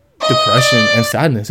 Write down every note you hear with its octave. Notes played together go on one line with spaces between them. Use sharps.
D#5
D5